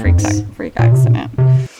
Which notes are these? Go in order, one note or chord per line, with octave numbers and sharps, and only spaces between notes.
F2
G#2
A#2
C3
A#2
C3